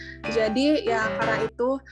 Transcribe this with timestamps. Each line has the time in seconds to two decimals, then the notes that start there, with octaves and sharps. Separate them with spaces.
0.24 D2 D5 D#7
0.47 G5
0.87 B2 G4
1.01 A1 G3 C#5
1.21 E2 C3 D#3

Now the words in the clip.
Jadi ya karena itu